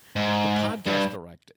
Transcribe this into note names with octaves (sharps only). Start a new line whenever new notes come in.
G#2
G2